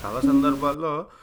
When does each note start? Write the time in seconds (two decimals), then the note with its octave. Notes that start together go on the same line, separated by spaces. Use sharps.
0.23 C#4